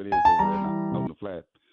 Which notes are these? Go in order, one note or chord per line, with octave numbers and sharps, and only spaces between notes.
G#5
A5
G3 A#5
E3
C3